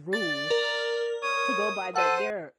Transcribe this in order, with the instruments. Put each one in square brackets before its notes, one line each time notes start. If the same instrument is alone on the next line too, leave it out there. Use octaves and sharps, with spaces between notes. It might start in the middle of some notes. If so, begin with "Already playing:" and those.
[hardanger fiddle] D5 [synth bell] A6
[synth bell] A#4
[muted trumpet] C#5 [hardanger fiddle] D#6
[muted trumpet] A4 [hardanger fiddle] C5 [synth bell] F#5 D#7